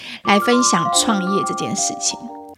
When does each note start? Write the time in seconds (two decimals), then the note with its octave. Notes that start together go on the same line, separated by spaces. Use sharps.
0.25 F4 A#4 D5 D6
0.42 F6
0.53 C6
0.59 D6
0.76 C6
0.85 F5
0.92 D4 F4 C5 G5
1.10 F6
1.27 D6
1.44 G5
1.61 D4 G4 D5 G5
1.78 F5
2.11 A#5
2.28 D4 A#4 D5 G5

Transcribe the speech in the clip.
来分享创业这件事情。